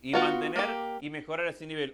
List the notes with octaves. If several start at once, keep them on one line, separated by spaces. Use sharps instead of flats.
B3 F4 F#4
A#3 G4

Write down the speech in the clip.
y mantener y mejorar ese nivel.